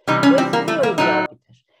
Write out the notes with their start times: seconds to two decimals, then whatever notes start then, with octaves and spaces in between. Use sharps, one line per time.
0.07 C3 E3 G3 D#4
0.23 C#4
0.38 C4
0.53 A#3
0.68 A3
0.83 A#3
0.98 A2 F#3 A3 D#4